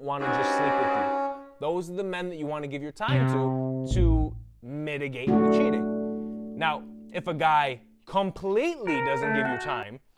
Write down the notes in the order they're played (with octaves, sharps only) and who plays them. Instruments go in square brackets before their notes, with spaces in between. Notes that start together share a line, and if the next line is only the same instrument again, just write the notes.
[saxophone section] G2 C4 F#4 [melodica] C#4 [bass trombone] D#4
[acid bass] C3
[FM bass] A1
[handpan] A3 D4 F#4
[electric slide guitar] A#4
A3
F#4